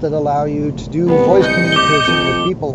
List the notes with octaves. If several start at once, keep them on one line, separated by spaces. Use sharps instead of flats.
C2 B3
D#5 G6 C#7
D6 G7
F2